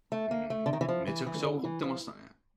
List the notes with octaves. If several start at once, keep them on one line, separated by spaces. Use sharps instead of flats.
A3
A#3
A3
D3
D#3
E3
F3
E3
E3
E3
F3